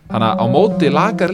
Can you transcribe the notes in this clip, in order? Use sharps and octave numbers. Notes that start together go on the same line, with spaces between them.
G3
F#3
F3
E3
F3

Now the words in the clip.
þannig að á móti lagar